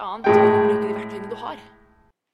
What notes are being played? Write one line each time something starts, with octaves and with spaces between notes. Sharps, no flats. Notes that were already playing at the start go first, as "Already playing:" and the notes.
A2 G#3 G5